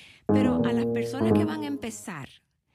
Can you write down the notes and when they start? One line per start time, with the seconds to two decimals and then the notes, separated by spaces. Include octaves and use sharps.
0.29 G#2
0.43 E2
0.59 A#2
1.20 A2
1.31 G#2